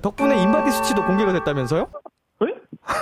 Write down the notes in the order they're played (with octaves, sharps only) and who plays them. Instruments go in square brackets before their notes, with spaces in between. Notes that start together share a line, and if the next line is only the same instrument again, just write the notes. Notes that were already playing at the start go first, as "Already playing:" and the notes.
[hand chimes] A3 C#5 D7 [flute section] G4 A4 C#6 [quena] A5